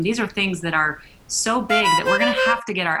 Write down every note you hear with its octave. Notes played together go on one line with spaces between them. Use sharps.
F5
B5
C5
D5
C5